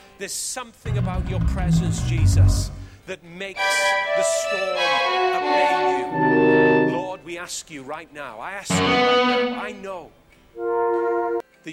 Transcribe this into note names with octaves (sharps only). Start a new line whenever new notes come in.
B2
F#3
C2
A1
C2
E3
G#1
A3
B1
F#1
F#1
D5 G5 B5 G#6 B6 D7
D5 E5
D5 E6
C5 F5 G#5 B5 C#6
F#4
C#4 D4 F#4 A5
C3 D#3 F#3 A#4 A5
F#2
B3
F4 A#4